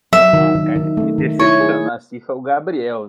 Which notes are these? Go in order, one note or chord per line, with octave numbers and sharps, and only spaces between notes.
F#3 E5
D#3
D#3
D#3
A3
D#3
E4 C#5
G#4